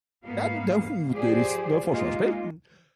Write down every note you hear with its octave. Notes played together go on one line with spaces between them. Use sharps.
G#2 A#3 B3 F5
F3 G4 G#4 C5 D5
G#3 A#3 D#4 F4